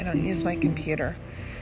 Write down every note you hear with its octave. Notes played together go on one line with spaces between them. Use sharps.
D#3
E3
E3
E3
D#3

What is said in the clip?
I don't use my computer